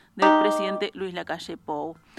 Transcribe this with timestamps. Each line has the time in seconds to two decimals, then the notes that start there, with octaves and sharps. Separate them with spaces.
0.22 G#3 D#4 G4